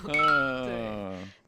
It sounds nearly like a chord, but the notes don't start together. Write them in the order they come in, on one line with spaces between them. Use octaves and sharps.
C#7 E6 F#7 F6